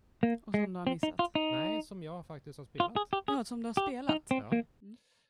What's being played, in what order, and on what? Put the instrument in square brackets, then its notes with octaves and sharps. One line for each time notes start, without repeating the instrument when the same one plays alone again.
[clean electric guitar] A#3
G#3
C4
D#4
F4
D#4
F4
G#4
G4
G#4
G4
D#4
C4
A#3